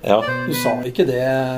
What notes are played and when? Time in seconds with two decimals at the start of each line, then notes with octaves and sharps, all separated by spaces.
0.21 D5
0.28 B2 C5
0.53 B4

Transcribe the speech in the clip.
Ja. Du sa ikke det